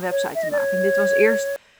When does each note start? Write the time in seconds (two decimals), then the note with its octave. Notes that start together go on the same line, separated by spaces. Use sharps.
0.11 C#5
0.35 E5
0.43 D#5
0.51 D5
0.58 C#5